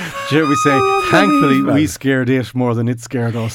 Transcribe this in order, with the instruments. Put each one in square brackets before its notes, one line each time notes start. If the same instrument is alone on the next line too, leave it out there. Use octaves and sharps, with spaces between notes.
[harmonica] C#5
D#6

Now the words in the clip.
shall we say, Oh, thankfully, we scared it more than it scared us.